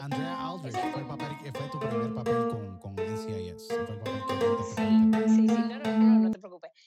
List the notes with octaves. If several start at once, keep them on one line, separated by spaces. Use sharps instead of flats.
C4
F#4
D#4
D#4
C4
A3
A#3
A#3
A3
A#3
C4
C4
A#3
A3
A3
A#3
A3